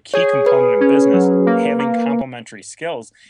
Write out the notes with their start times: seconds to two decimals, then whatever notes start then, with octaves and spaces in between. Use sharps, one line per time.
0.14 G#4 C#5
0.46 G#4 B4
0.81 C#4
1.13 F#3
1.46 A#3
1.79 A#3